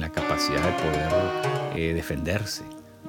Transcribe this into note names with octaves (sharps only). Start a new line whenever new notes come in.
F#3 D4
E3
F3 F4
F#3
F3
D#3 F#4
C#3
D3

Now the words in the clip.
la capacidad de poder defenderse,